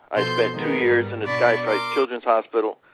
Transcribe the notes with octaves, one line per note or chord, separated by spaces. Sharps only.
B2 F3 A4 C5 C6 G6
D#3 G#3 B3 A#4
G#2 G3
B2 D4 D5 B5 C#6
A#4 C6 D6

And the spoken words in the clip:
I spent two years in the Sky Children's Hospital.